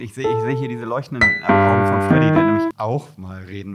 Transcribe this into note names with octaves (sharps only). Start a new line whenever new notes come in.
A4
B6
G2
D#3
E4